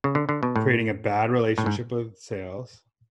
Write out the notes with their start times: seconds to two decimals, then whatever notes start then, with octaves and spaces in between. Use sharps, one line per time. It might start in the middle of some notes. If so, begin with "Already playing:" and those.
0.04 C#3
0.15 D3
0.29 D3
0.43 B2
0.56 A2
1.58 A2
1.66 G#2